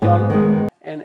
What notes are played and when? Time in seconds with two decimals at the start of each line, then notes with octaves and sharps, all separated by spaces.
0.02 G#2 B3
0.30 D#3 G#3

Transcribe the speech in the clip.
Jan. En,